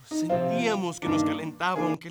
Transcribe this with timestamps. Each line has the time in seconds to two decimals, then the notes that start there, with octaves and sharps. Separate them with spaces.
0.11 D#4
0.29 C3 F3 C4 F4
1.02 G2 D#3 A#3 D4
1.75 D#3 A#3 D4 G#4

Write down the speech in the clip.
Sentíamos que nos calentaba aunque